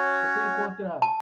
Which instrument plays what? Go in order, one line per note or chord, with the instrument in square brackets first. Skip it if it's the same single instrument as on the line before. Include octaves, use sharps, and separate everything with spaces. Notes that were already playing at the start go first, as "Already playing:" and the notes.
Already playing: [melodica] C#4 F#4 C#5
[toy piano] A5